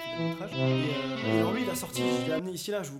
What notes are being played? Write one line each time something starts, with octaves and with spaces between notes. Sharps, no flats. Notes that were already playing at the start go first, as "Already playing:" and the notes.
Already playing: E4
E3
C3 E4
C4
D#4
B3
C4
A3
A2 B3
B2 C4